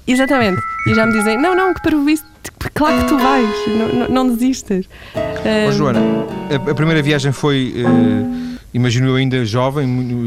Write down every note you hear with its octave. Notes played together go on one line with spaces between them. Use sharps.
B6
E6
C7
C#7
F6
G#5
G6
B3 E5 F5 C#6
F4 G#4 B4 F5
F2 D3 D#4 E5
C#3 E3 G3 A3 A#3 E4
F#3 G3
E3 B3 G#4